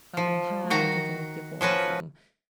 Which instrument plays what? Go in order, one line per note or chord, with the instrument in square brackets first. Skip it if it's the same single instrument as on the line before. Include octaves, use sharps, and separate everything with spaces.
[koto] F3
D#3 F#4 A#5
F3 C#4 F#4 B4